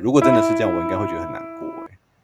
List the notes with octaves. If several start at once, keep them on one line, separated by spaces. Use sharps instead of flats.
E4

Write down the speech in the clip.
如果真的是这样，我应该会觉得很难过